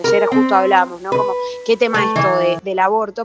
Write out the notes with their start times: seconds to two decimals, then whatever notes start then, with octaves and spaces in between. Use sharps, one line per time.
0.04 A#4
0.32 C4
1.12 B4
1.94 A3
2.16 E3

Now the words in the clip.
Ayer justo hablábamos, ¿no? Como, ¿qué tema esto del aborto?